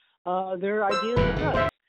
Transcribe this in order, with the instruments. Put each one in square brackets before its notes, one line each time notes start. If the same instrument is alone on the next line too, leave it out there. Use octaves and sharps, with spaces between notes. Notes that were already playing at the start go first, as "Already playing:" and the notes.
[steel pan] C5 E6
[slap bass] F1 E2 G#2 [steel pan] B4
[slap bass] G#1 A2
[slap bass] D2 G2 [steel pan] C5 E5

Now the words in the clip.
uh, their ideas with us.